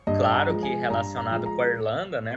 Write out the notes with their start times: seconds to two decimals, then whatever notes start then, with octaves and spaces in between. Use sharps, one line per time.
0.07 G2 D#5
0.35 A#5
0.49 F3 G#3
0.63 G#5
0.90 G2 A#5
1.17 A#5
1.31 F3 G#3
1.46 A#5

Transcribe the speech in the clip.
Claro que relacionado com a Irlanda, né?